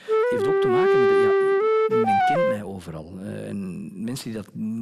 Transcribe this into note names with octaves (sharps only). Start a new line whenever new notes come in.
A4
B4
G4
F#4
G4
A4
A4
G5
F#5
C5